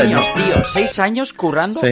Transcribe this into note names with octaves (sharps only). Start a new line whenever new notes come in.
G#3
C#3 D#4 D#5 G#5 C#6
D3 F3 A4 E5 F#6
A#4 C5 C#5 F#5
D#6
A#4 C5 C#5 F5 G5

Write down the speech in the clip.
años, tío. Seis años currando Sí.